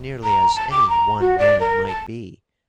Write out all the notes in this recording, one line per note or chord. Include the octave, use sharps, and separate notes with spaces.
A#5
A5
D6
A#5
F#4
D5
A#4
A5